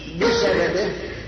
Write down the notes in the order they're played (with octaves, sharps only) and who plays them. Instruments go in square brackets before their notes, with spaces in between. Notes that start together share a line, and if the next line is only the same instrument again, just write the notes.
[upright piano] A#4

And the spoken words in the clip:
بسببه